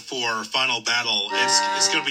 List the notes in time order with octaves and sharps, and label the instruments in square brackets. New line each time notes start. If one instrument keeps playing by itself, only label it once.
[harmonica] G3 [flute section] D4 G4 A#5